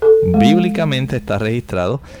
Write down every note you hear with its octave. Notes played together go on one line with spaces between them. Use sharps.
A4
G#3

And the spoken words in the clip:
Bíblicamente está registrado